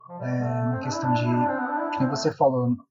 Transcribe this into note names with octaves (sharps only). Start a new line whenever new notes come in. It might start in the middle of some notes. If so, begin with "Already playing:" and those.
F3
G3
G3
A3
C4
D4
E4
D4
E4
D4
C4
B3
D4
E4
D4
C4
A3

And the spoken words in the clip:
é, na questão de que você falou